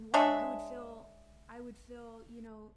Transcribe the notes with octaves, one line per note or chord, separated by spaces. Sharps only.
G#3 D4 C#5 E5